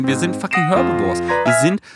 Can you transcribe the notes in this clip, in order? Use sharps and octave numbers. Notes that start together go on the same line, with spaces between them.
G#2 C4
F#5 D#6 A#6 C7 D7 E7
F2 F4
B4 D5 A#5 C6 G#6 A#6
E5 G#5 F6 G#6 B6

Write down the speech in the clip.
Und wir sind fucking Herbivores. Wir sind